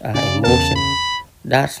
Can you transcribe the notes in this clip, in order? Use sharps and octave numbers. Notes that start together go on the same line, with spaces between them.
C#3 D5
E2 A#4 A5
B5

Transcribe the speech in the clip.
our emotion, that's